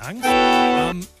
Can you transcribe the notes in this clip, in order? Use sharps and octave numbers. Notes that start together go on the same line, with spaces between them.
B3 E4 F#4 A4 B4 C#5 G5